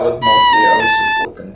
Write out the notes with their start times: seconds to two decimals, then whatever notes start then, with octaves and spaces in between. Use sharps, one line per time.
0.23 B5
0.53 A#5
0.83 A5